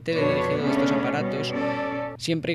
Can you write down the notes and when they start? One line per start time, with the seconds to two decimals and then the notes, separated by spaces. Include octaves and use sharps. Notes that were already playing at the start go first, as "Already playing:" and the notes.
0.14 F2 B2 D4 B4 C#5
0.61 C#3 A3 B3 C#4 D4
1.14 B2 G3 C#4
1.50 C#4 A4 D5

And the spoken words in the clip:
teledirigido de estos aparatos siempre